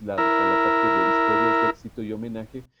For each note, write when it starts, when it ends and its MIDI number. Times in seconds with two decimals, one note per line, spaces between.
0.18 1.70 64
0.18 1.70 70